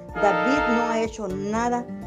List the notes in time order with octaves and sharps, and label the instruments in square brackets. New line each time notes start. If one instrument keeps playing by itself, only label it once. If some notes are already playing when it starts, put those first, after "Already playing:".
[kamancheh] D#4 [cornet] A4 [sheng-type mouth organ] A#4 D#5 [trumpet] F5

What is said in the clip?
David no ha hecho nada